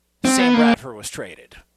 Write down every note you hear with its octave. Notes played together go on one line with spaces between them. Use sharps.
C4
B3
A#3